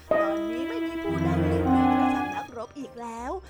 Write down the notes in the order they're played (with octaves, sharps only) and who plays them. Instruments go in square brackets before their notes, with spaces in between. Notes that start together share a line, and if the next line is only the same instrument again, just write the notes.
[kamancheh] E4 [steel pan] D#5
[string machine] F2 D#3
[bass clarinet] C4 [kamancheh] D4 F#5 [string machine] G#5